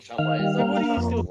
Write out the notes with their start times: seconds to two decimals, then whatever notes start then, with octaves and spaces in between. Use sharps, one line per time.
0.18 D#3 F5
0.39 G3
0.59 A#3
0.77 A#3
0.97 F2